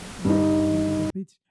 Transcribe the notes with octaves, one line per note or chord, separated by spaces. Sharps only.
G2 D#4